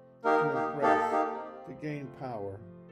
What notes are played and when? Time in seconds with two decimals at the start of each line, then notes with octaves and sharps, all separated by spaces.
0.24 A#3 D#4 G4 A#4
0.54 A#3 D#4 G4
0.82 A#3 D#4 G4 A4
1.12 A#3 D#4 G4